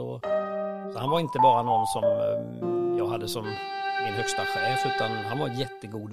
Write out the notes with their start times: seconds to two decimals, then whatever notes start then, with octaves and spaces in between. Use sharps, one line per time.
0.23 G3 G4 D#5
1.07 B5
1.39 A5
1.69 G5
2.03 D5
2.62 F3
3.45 G4 G5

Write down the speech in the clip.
Och, så han var inte bara någon som eh, jag hade som min högsta chef utan han var en jättegod